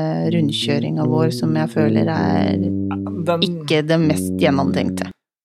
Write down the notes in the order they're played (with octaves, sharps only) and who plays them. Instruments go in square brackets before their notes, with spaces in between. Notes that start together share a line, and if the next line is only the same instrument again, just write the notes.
[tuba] A2
A#2
B2
A#2
A2
G2
F#2